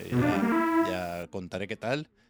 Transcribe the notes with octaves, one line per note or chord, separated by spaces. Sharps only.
B2
D4
G3
A#3
E4